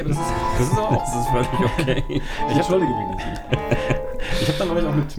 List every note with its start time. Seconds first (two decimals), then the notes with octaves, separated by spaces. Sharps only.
0.15 A2 F3 B3 E4 G#5
0.32 A5
0.43 B5
0.71 A5
0.85 G#5
0.99 F5
1.13 G#5
1.26 E2 C3 G#3 A5
1.54 B5
2.38 D3 A3 D4 G#4 A5
2.52 G#5
2.79 A5
2.93 G#5
3.21 F5
3.48 D2 D3 G#3
3.77 C5
4.04 B4
4.32 C5
4.60 G#2 F3 A3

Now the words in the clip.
aber das ist, das ist aber auch. das ist völlig okay. ich entschuldige mich nicht. ich habe da neulich auch mit,